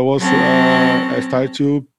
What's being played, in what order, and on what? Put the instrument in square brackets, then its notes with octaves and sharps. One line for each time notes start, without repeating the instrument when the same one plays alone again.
[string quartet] F#3 C4 C#4 A5 A#6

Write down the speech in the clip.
was uh, I started to